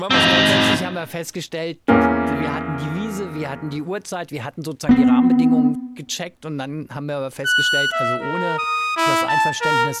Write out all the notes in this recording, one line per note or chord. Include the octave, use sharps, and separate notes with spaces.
C4 D#4
E2 E3 A#3 C#4
B3 C4
F#6
E5
A#4
D#6
E4
A5
A#4